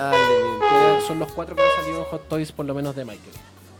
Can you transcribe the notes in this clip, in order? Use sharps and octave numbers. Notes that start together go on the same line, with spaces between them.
B4
G#4
C#5